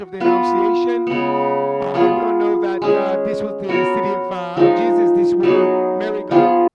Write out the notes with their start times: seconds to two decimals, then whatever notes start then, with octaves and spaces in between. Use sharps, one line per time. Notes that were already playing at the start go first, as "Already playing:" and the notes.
Already playing: F#4
0.20 B3 F4 B4
1.07 C#3 G#3 B3
1.94 B3 F4 G#4
2.82 G#3 C#4 G#4
3.69 B3 F#4 A#4 C#5
4.57 F3 G#3 D#4
5.43 F#3 B3 D#4 G#4
6.31 F3 B3 F4 G#4